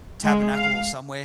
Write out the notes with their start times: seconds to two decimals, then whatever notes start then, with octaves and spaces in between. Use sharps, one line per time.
0.23 G#3
0.55 F5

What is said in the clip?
tabernacle or somewhere.